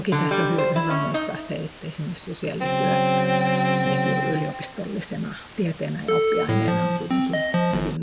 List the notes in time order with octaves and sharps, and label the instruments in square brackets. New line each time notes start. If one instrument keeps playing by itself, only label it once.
[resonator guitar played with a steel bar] D3
G3
C5
E4
C#4
D#4
[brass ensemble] C#3 F#3 [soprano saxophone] C4
[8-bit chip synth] A4
A2
F3
C4
D#5
F3
G1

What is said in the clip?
toki tässä on hy, hyvä muistaa se, että esimerkiksi sosiaalityö niin kuin yliopistollisena tieteenä ja oppiaineena on kuitenkin hyvin